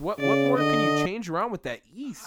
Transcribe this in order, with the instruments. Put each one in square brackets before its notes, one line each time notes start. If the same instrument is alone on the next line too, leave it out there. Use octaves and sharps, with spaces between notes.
[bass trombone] C#3 [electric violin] D5
[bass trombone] D3 [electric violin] D#5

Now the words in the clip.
What what more can you change around with that East?